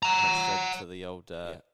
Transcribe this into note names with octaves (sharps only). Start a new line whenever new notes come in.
F#5 A#5